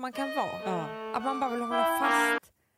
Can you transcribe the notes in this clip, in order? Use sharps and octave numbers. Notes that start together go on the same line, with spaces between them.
D#5
A3
F#5 D6
E4 G5
A#3 D4 A#4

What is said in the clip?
man kan vara, Ja. att man bara vill hålla fast